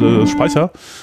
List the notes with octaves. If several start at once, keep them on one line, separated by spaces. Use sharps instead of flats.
D4
F#3
B3
D4